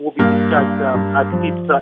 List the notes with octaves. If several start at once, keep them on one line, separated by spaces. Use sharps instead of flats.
G2 A#3
G2
G2
F3